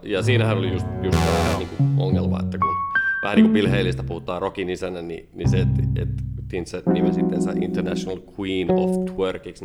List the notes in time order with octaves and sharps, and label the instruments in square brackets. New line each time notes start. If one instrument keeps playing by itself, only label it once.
[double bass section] D2 A2
B1 F#2
[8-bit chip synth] E2
[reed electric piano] C#3
F#2
C#6
G6
A3
C2
[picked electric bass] C2 G#2 C3 G3
[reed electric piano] F3 G3 C4 D#4 F4 F#4
[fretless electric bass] F#3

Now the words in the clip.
ja siinähän oli just, just tämä niin kuin ongelma, että kun vähän niin kuin Bill Haleystä puhutaan rockin isänä, niin, niin se, että, että Tintse nimesi International Queen of Twerkiksi,